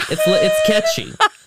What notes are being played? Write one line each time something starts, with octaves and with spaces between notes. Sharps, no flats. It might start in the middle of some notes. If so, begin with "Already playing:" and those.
D#5
E5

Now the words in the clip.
It's it's catchy.